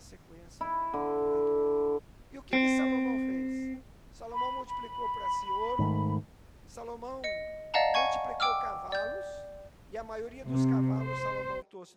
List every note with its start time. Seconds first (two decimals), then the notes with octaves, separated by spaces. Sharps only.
0.61 E4
0.93 D3
2.53 C4
4.31 B5
4.67 B5
5.79 G#2 D#3 A3
7.24 D#5 C#7
7.74 D5 D#5 F5 F#5 A5 A#5
7.94 F#5 G#5 C#6 G#6
8.40 G5 D6 E6 F6
8.92 D5 G6
10.48 C3
10.97 C5